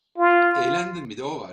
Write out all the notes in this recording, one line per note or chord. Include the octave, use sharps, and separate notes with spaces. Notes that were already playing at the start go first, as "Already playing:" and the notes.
F4